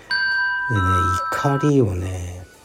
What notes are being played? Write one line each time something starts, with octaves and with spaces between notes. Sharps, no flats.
B5 G6
B5
B5
E6
E6
G6
B5